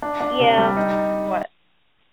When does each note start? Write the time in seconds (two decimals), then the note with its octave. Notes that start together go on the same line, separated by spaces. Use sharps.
0.02 D4
0.20 D4
0.40 C3
0.58 G3
0.77 D#4